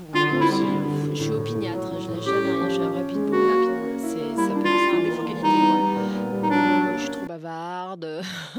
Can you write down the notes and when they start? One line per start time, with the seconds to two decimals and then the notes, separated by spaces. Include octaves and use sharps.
0.14 D3 F4
0.32 C4
0.41 E4
0.50 G3
0.68 D3
0.85 D3
1.03 D3
1.20 A2
1.38 A2
1.55 A2
1.73 F#3
1.91 F#3
2.08 A2
2.26 C#4 G4
2.43 C#4
2.61 F3
2.79 C#4
2.96 C#4
3.15 G#3
3.32 A#3 F#4
3.49 A#3
3.68 C#4
3.84 A#3
4.03 E4
4.21 A#3
4.37 G3 E4
4.56 D4
4.65 F4
4.73 D4
4.91 E3
5.08 A#3
5.26 E3
5.43 G3 D#4
5.61 B3
5.79 G3
5.96 A#2
6.14 B3
6.32 G3
6.43 D#4
6.49 F#3 D4
6.67 F#3
6.85 A#3
7.03 C#4